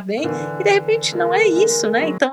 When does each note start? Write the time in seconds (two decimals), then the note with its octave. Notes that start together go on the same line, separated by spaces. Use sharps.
0.18 D#3
0.24 D3 E3
1.12 G#3 A#3
1.56 G#3 A#3
1.99 F#3 G#3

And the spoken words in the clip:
bem, e de repente não é isso, né? Então,